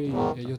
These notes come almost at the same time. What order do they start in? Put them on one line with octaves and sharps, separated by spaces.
E2 G#2 D#3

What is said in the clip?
y Ah, está. ellos